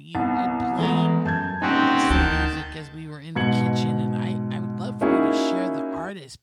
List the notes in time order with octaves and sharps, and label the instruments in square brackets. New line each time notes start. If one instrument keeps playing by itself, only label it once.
[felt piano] C2 B3
[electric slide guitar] E3 A#5 [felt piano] G#3 A3 B3
[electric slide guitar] F#2 [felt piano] A5 G6 G#6
[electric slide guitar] A#3 C#4 D#4 [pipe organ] C4 F#4 G4 [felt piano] G#5
[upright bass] D2 [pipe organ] D#3 A5 G6 [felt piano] F#5
[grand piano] G#2 B2 G#6 C#7 F#7
A#3 C#4 D#4 E4 F#4 G#4